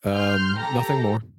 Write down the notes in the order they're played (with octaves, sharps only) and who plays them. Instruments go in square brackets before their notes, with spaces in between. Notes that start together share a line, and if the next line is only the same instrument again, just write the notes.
[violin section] C6 F6 G6
G4 A4 A#5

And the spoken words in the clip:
Um, nothing more,